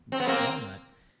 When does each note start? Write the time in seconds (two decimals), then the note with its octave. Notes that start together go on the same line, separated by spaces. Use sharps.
0.12 C4
0.20 B3
0.27 A#3 C4